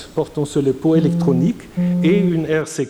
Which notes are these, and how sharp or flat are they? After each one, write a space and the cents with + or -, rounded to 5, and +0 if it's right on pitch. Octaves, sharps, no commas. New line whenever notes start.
F3 -40
F3 +25